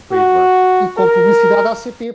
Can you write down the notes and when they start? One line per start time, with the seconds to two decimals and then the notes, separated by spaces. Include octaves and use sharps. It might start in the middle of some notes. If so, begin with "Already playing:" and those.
0.12 F#4
0.98 A#4